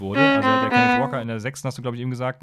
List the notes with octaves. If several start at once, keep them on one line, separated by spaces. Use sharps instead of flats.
C#4
C4
B3